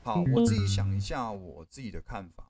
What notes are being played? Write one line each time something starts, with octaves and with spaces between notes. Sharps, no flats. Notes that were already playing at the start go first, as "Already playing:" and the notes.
F3
C3
A#3
G#2
G2